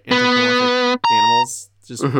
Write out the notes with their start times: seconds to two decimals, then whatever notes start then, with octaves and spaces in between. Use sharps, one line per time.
0.11 B3
1.05 A#5